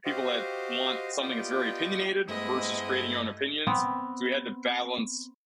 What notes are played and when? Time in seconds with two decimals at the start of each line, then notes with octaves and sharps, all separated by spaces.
0.05 F#4 G4 C5 D#5 F5
1.21 B3 F4 G4 D5 D#5 G5
2.28 G2 G#3 A3 B3 E4 C5 D#5
3.67 B3 C4